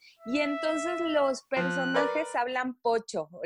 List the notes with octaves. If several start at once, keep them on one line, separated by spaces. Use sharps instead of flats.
E5
F3 F#6
A#4 B4 D5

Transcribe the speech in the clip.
y entonces los personajes hablan pocho,